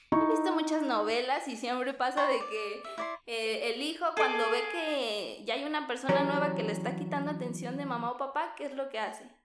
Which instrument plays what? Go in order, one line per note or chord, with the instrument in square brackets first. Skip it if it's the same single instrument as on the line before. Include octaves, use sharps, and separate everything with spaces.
[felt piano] D#4 E4 C#6
[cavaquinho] C5 G5 B5 C#6
D5
E5
E4 D5 C6
[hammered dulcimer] G#4 D6 [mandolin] A4
[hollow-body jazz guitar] E3 F#3 C#4 D4 G4